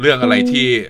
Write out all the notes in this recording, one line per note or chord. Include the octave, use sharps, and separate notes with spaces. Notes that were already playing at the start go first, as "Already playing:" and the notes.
B3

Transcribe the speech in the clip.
เรื่องอะไรที่